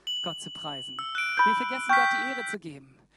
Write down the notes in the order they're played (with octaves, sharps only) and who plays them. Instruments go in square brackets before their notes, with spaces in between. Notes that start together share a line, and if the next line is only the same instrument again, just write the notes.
[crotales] F#7
E6
F#6 D7
[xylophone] B5 G6
[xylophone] G5 C#6 F6 [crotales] G6 B6